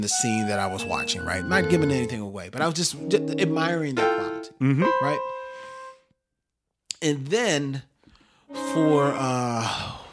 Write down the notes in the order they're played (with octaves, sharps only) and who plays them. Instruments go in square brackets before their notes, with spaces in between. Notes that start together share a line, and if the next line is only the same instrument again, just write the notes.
[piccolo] F#5
[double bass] G#2 [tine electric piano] A#3 A#4 G#5 [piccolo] E7
[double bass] F2 C4 [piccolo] F#6
[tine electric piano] G2 A#3 [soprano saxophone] A4
[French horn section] D#3 C#4
[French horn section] E4 [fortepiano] F4 A4 G5
[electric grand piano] C5 B5
[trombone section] C#4 [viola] D#4 C5